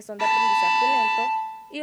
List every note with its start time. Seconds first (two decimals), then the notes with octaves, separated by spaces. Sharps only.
0.20 A5 B5